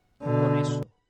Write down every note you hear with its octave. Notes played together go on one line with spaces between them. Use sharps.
B2 D3